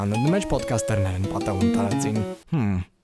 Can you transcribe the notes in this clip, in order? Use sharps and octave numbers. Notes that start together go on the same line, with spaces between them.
G#5
D#4
C#5
E3
G4
A#3
C#3
F#3